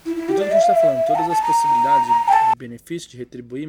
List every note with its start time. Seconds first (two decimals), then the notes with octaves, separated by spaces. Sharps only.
0.06 E4
0.16 E4
0.29 G4
0.39 D5
0.51 E5
0.62 F5
0.74 E5
0.97 E5
1.08 F5
1.15 A#5
1.18 A5
1.30 A5
1.42 A#5
2.28 G5
2.33 A5